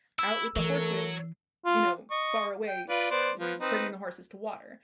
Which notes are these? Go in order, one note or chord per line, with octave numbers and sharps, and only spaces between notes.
E4 E6
E3 F#3 A3 A4 A#4
F4
D#5 C#6
G5
F4 B4 D5
B3 C5 D5
F3 B3
C4 D#4 B4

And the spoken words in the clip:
out with the horses, you know, far away, bringing the horses to water.